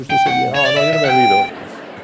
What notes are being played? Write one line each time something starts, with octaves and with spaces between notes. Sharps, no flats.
G5
F#5
C#5
D5
E5
E5
F#5
G5